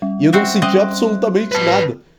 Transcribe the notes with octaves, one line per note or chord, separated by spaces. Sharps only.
G3
C4 F#4 E5
G3 C4 D#5 C6 F#6
B4 A5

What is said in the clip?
e eu não senti absolutamente nada.